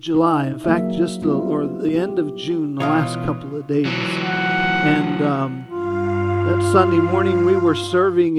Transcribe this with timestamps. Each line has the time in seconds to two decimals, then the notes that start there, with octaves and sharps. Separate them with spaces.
0.14 D#4 E4
0.64 F#3 A#3 G#4 E5
1.22 G3 B3 C4 D4 E4 F4
1.95 G4
2.80 B2 E3 F4 C#5 D#5 F5
3.85 E3 F#3
4.22 F#5
5.69 G2 F4 F5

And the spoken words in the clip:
July. In fact, just the, or the end of June, the last couple of days. And um, that Sunday morning, we were serving